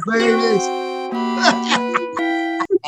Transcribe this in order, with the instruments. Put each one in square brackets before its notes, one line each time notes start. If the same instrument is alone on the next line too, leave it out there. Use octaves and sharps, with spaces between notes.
[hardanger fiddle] C4 G5 [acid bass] F#4
[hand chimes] A#3 F#5 [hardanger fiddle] G4 B5
[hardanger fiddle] B4
[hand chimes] E4 F5 B6 [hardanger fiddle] G5